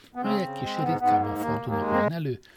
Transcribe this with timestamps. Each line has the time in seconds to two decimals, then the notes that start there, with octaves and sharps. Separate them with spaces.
0.15 B3
0.22 C#3 C4
0.42 C#3
0.61 G#3
0.81 G#2 B3
1.00 G#2 B3
1.21 A#3
1.40 D#2 A#3
1.60 D#2
1.70 A#3
1.79 G#3
1.93 C4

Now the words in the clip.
melyek kis ritkában fordulnak ugyan elő,